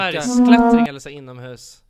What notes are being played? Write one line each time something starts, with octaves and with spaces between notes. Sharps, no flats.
B3
B3
A#3